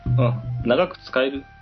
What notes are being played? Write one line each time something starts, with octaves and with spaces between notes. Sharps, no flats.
B2 D3
B2
E4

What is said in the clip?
うん。長く使える。